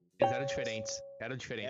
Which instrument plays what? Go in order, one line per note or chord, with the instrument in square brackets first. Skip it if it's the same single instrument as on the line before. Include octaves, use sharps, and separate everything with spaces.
[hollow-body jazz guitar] C#5 G5